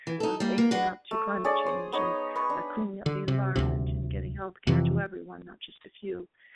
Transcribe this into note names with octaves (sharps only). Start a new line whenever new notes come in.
E3
D#4 A4
G3 A#3
A#3
D4 F#4 G#4 B4
A3
D4 G#4 C#5 D5
C5 D#6
B3 D#4 C#5 D#5
B4 C#6
D4
D3
C3
D#1 G#1 D2 C3
F2 C3 E3